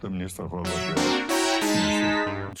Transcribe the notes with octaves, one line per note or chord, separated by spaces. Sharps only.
F#3 E5
A#3 C4 D4 F#4 A#4
E4 F#4 C#5 G5 A#5
G#3 D#4 A5 B6
G2